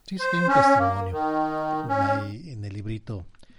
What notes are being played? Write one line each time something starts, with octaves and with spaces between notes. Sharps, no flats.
C5
C#4
A#3
D#3
C#4